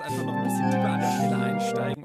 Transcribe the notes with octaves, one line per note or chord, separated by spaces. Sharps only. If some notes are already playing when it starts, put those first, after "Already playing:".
Already playing: A5
A#2 G3 C4
A5
G#5
G5
A#2 G3 C4 F#5
B2 G3 A#3 F5
B2 G3 A#3